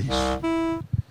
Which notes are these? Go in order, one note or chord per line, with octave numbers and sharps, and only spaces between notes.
C2
E4